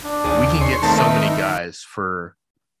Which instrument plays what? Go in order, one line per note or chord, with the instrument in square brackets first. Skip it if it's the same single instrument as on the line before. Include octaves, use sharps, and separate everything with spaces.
[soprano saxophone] D4
[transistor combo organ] D#2 [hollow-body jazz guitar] G#4 D5
[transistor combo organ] C#5 C6
[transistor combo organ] D#3 [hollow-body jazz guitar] A3 A#3 C4 [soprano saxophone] A5
[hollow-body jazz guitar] B4 [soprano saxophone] E5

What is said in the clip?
we can get so many guys for